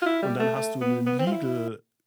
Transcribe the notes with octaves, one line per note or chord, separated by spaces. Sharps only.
F4
E4
G3
A3
A3
B3
B3
C4
F4
E4
E4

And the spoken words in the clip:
Und dann hast du einen Legal